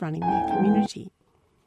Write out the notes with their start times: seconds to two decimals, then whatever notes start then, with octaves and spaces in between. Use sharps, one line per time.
0.22 G#5
0.28 A2 G5
0.51 E3 G#3 B3 G5